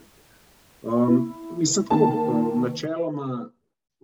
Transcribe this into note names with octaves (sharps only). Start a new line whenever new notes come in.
E4
D#3 A#3 A5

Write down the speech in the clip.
Um, mislim, tako, uh, načeloma,